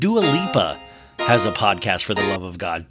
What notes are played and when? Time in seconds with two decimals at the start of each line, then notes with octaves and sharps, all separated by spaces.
0.21 G#3 G#4 F5 A#5 D#6
0.46 C4
1.19 F4 A#4 D#5 A#5 D#6
2.16 F4 G#4 A#4 D#5 A#5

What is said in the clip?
Dua Lipa has a podcast for the love of God.